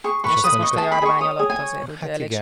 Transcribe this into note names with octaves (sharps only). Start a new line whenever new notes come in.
G#4 C#6
B4 C#6
B4 D#6
D#5 C#6
G#4 A5
B5
G#4 C#6
C#5 D#6
G#4
G#5
C#5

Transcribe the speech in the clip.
És, és ez most a járvány alatt azért hát ugye elég igen.